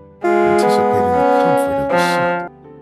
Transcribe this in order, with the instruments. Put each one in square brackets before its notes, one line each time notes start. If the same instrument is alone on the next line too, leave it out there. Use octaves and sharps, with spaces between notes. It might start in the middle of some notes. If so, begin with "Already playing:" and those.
[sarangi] G#3 [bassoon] F4
[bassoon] B3
[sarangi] C#4
[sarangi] F3 [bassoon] C4